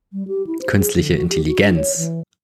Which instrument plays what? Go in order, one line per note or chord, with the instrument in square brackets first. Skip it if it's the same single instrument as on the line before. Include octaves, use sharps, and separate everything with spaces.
[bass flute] G3
G4
E4
C5
G#4
D3
F#4
G4
F#4
D4
C#5
E3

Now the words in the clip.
Künstliche Intelligenz.